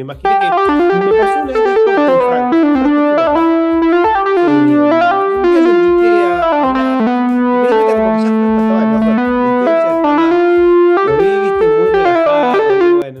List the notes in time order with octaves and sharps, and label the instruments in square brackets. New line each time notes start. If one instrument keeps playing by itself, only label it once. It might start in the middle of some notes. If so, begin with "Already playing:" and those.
[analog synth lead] G4
G4
F4
G4
D4
F4
G4
G4
A4
G4
A4
G4
A4
G4
D4
C4
B3
E4
D4
C4
D4
E4
D4
E4
E4
F4
A4
G4
G4
F4
D4
E4
F4
G4
F4
E4
F4
E4
D4
C4
C4
A3
B3
A3
A3
B3
E4
D4
E4
F4
G4
A4
G4
A4
G4
F4
E4
D4
B3
G4
A4
G4
F4